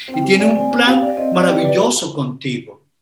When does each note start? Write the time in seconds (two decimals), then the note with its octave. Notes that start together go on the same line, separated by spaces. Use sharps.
0.08 C4
0.14 G5
0.24 G4
0.35 G#5
0.40 D5
0.55 C4 G#5
0.71 C4
0.86 G4 F5
1.02 D5
1.17 C4 D#5
1.34 C4 D5
1.48 G4
1.59 B4
1.65 D5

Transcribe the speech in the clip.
Y tiene un plan maravilloso contigo.